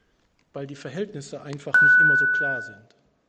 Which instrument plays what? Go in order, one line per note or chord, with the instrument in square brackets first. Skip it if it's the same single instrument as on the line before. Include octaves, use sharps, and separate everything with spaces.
[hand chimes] F#6